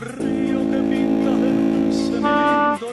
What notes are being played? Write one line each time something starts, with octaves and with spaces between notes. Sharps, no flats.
A1
D4